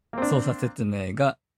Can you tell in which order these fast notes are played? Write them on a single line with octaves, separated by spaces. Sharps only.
A#3 C4 D4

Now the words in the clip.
操作説明が